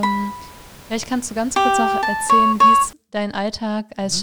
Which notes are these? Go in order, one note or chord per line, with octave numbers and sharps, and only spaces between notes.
B5
G4
A5
C#5
C#5